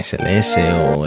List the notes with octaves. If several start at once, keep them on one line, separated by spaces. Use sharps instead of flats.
A#3 D4 G4 G5
F5